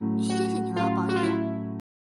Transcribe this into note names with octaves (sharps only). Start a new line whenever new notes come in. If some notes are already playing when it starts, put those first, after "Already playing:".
Already playing: A2 F#3 A3 C#4
F#4
A2 F#3 A3 C#4 F4
F#4
F4
E4